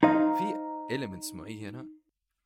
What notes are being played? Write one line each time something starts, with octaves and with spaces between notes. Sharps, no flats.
D#4 C5 D#5 F5